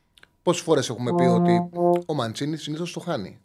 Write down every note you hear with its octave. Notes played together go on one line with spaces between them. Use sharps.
F3
F3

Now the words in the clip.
πόσες φορές έχουμε πει ότι ο Μαντσίνη συνήθως το χάνει.